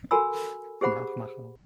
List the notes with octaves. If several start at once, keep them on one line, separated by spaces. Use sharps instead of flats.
F#4 A4 A#4 G#5 B5 E6
G4 G#4 C5 F#5 B5